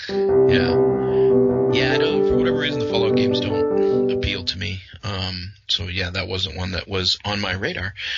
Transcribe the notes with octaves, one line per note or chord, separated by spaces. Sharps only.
G3
C2
B2
C2
G3
C2
B2
C2
D4
A4
G3
B2
D4
A4
G3
B2
D4
A4
G3
B2